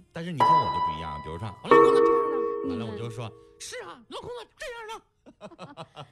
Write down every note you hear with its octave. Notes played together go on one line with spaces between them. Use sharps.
B5
E4 G#4 A#4 C#6